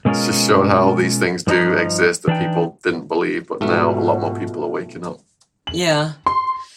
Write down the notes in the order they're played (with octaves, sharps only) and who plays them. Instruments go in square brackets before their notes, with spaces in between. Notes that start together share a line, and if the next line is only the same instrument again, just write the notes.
[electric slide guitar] B2 G#3 C#4 F4 A#4
G2 F3 D#4 D#5 A#5
E3 D4 D#4 G5
[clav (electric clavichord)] B1 A3 [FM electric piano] G#2 [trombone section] B2 [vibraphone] F4 F#4 B4
[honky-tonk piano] F#7
C6